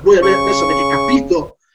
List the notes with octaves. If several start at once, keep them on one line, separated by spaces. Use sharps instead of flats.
C#3 C#6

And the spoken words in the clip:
Voi adesso avete capito